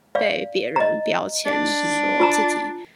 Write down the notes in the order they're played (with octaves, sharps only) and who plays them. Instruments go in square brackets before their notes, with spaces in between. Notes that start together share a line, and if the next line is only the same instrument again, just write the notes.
[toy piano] D5 F5
D#5 A#5
[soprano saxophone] D4
[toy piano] F4 A5 A#5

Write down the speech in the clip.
被别人标签，说自己